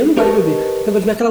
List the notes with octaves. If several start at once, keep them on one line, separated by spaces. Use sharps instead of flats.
G4 A#4 B4 C#5 D#5 A5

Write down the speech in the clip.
Eu não gosto de beber. Pra quem de beber, aquela